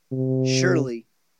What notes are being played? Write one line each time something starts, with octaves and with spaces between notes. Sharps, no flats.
C3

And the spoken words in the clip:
surely